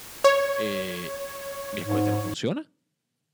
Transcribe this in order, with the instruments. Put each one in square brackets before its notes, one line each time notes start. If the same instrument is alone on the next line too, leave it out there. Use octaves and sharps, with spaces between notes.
[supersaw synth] C#5
[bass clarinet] G#2